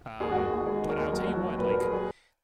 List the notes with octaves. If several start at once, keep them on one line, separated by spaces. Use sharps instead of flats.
D#2 G#4
F#4
D#2
G#4
D#2 F#4
G#3 G#4
D#3
A#4
D#2
F#3 A#4
F#3
F#3
A#2 B4
A#4
F#3
G#4
G#4